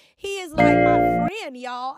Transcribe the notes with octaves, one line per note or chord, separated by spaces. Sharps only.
A#1 D5 F5 C7